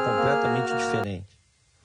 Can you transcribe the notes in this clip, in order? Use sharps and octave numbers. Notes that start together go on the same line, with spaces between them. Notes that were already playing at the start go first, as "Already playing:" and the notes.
Already playing: C4 G#4 F6
A#3
F#4
A#3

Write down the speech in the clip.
completamente diferente.